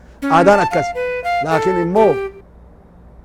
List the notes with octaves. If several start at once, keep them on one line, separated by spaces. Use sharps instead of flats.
C#4
A5
F5
B4
F5
A4
G4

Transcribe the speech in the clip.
عادان أكسي لكن مو